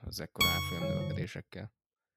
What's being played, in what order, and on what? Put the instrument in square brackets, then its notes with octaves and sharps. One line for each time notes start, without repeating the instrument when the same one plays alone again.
[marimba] F2 C#3 [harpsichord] C#6
[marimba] F#2 D#3 G3
G2 D3